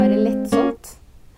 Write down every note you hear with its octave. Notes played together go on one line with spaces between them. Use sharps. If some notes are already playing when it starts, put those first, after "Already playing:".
Already playing: G#3 C4
A#3 C#4